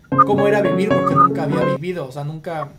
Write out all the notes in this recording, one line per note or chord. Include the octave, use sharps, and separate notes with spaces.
C#3 C5
C#3
C#5
A3
C#5
F#3
C#3 C#5
C#3
A3
F#3 B4
C5